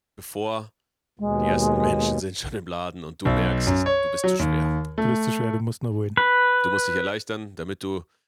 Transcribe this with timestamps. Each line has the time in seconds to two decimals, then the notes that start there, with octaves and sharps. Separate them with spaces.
1.19 D#2 B2 G#3
3.25 B1
3.67 F#2
3.86 C#5
4.24 F#3
4.39 D#2
4.98 A3
6.17 B4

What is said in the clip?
bevor, die ersten Menschen sind schon im Laden und du merkst, du bist zu schwer. Du bist zu schwer, du musst nur wohin. Du musst dich erleichtern, damit du